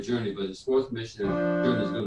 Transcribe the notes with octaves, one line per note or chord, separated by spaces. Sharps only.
F3 D4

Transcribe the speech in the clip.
journey, but his fourth missionary journey is going